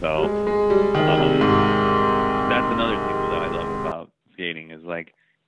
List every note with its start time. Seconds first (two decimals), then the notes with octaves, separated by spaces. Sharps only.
0.18 G3
0.23 G#3
0.47 G#3
0.70 G3
0.95 D#3
1.18 C3
1.41 G#2